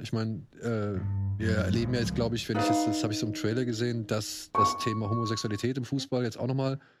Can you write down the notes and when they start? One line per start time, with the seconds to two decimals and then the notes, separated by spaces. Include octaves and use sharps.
0.96 G2
1.39 F#2 F3
1.74 A1 A#2 C#3 G#3
2.01 C#2 F3 G3 G#3
2.54 D#4 B4 D5 F5
4.55 C#6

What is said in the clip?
Ich meine, äh, wir erleben ja jetzt, glaube ich, wenn ich jetzt, das habe ich so im Trailer gesehen, dass das Thema Homosexualität im Fußball jetzt auch nochmal